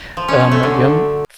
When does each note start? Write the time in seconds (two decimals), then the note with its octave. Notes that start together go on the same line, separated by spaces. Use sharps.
0.17 F3
0.28 C#4
0.40 F#3
0.52 A3
0.63 D3